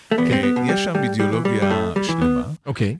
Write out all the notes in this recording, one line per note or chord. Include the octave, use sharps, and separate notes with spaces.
A3
E2 B3
C4
B3
B2
G3
A2 G3
G3
E3
G3
G3
A2 A3
G3
E3
B3